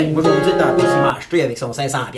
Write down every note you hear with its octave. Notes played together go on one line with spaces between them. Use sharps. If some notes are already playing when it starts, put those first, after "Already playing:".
Already playing: D#3
F3 G3 C#4 G#4
C#3 G#3 C#4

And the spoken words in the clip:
Moi, je vais vous dire tantôt s'il m'a acheté avec son 500